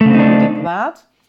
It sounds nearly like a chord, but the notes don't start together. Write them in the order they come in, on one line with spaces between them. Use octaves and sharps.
A3 C#3 C4 D#4 D4